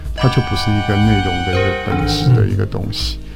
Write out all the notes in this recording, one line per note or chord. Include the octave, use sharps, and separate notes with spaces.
D#5 F#5 G5 B5 D6
G4 A#4 C5
D#3 E3 D4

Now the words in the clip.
它就不是一个内容的一个本质的一个东西。